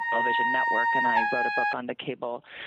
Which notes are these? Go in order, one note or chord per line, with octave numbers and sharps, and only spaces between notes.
A#5
G#5